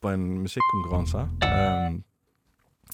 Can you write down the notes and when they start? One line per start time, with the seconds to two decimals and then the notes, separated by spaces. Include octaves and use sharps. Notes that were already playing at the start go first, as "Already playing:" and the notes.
0.60 C6
0.91 E1 D#2
1.42 G#1 C#2 F#2 D5 F#5 E6